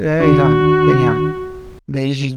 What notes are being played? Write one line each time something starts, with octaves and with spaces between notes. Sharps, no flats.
D#2 D#3 D4 F#4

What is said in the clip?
né? Já tem a, desde